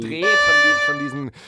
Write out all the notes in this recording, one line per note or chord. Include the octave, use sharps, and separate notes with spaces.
D5